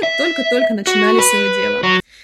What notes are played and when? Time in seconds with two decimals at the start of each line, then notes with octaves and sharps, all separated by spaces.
0.03 E5
0.87 F#4
1.19 B4
1.83 F#3